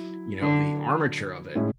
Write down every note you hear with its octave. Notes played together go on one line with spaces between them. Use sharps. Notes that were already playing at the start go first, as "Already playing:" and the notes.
Already playing: F#3 E4
D3
A2 G#3 C#4 E4